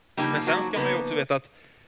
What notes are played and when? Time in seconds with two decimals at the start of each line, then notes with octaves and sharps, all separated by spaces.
0.17 C#3 F3 G3 A#3 D#4 G4
0.47 F#3 F#4
0.75 C#3 F3 A#3 B3 D#4 B4